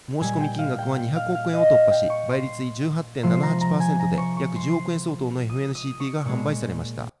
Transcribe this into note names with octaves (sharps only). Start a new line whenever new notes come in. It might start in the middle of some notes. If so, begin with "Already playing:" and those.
A#2 G3 G#5
G5
F5
G5
G5
F5
F5
D#5
F5
G5
C#6
C6
C3 F3 G#3 C6
A#5
A#5
G#5
A#5
C#6
C#6
C6
D#6
D#6
C#6
A#2 G#3 C#6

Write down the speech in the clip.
申し込み金額は200億円を突破し、倍率18.78%で約10億円相当の FNCT が販売されました。